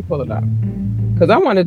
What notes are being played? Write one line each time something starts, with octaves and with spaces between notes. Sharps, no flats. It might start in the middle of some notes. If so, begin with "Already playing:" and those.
Already playing: F1
D3
A2 A3
A2
A1 G3
A2
A1 G3
F3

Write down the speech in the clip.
pull it up. Because I wanted